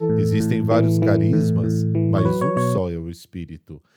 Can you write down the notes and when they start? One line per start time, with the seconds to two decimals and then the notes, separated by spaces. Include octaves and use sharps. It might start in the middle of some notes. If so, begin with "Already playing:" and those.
Already playing: E3 A4
0.09 A2
0.40 A2
0.71 E3
1.02 E3
1.33 A2
1.64 A2
1.95 E3
2.18 C#5
2.25 F#3 B4
2.41 C#5
2.56 B2 C#5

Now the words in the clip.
existem vários carismas, mas um só é o Espírito.